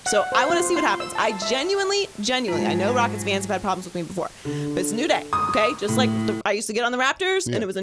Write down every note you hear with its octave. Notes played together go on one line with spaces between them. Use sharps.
F#5
C5
F4
C6
E6
A5
E5
G#2 F#3 F4 A5
D3
D#6
A2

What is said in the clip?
So I want to see what happens. I genuinely, genuinely, I know Rockets fans have had problems with me before, but it's a new day. Okay, just like the, I used to get on the Raptors, and it was a